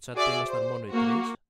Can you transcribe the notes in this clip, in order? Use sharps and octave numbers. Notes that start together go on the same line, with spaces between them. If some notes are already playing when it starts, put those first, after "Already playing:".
F#4 G#4 D5 E5
C5
A#3 F#4